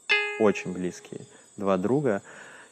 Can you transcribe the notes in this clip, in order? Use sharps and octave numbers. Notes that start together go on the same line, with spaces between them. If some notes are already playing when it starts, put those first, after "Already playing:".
G#4 A5